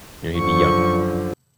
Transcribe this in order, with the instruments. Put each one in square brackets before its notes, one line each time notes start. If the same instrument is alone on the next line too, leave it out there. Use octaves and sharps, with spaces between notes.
[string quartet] F#2 D3 F3 C#6